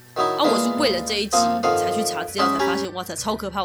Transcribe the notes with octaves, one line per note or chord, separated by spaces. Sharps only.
D#3 F#3 D#4 E4
A#2 E3 G#3 A#3 D4
F3 A#3 C4 D#6
F2 D#3 F3 F5 F#5 D#6
G#3 C#4 D#4 E5 F#5
C#4 G4 G#5 A#5 B5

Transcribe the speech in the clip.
啊！我是为了这一集才去查资料，才发现哇塞，超可怕！